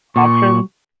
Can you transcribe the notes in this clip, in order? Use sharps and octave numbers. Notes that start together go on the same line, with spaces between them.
A#2 C#6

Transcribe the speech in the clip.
options